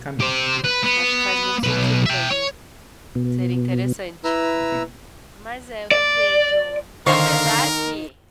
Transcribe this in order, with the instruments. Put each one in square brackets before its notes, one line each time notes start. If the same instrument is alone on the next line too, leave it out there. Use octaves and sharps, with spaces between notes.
[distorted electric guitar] G4 C5
B4
B3
B1 B4
E5 G5
C#5
[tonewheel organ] B2
[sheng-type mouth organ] E4 B4 A#5 E6
[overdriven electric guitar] D5
[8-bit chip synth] D3 F5 C7 [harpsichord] D#3 [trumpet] A#4 [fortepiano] C5 C#6